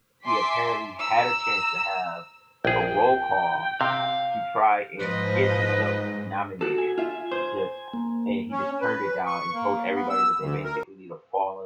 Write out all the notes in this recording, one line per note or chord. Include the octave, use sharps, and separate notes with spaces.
E5 G#5 A5 C6 D6 B6
A#5 E6
A#1 G#4 G5
C3 F5
G#2 F3 B4 D#5
F#4 A4
G#5
F4 E5
C5
A#3
C#4
B4
C#6
A#3
B3
E6
D2
A#4